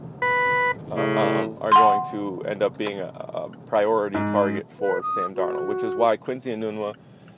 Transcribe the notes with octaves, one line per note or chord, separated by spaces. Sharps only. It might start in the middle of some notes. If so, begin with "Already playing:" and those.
B4
A2 C#3
F#5 C6
G#2
B4
D#6
F#4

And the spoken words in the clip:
uh, um, are going to end up being a, a, priority target for Sam Darnold, which is why Quincy Enunwa